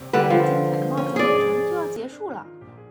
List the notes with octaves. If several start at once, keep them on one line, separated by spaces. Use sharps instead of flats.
D3 G3 B4
F3
C#4
G#4 D5